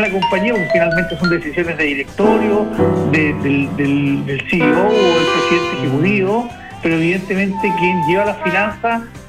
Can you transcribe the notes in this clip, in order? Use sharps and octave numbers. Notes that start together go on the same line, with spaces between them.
D7
A#5
D#5
B6
E5
F#6
G7
F6
A3 B3 D#4 E4 G4 G#4
G2 E3 F#3
B1 B3
F4 B4
G4
C3
A5
D#4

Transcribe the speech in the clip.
de la compañía, porque finalmente son decisiones de directorio, de- del, del, del CEO o el presidente ejecutivo, pero evidentemente quien lleva las finanzas